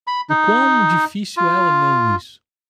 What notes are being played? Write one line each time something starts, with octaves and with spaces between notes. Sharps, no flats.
B5
D#4
F4